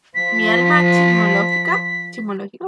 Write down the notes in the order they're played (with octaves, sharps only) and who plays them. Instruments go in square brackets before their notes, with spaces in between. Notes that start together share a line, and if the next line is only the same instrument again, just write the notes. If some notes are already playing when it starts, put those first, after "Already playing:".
[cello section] F3 [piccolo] B6